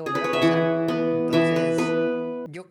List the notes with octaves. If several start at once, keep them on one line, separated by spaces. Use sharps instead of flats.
G#4
B4
C#5
E5
E3 F#5
B3
E3 E5
B4
B3 B4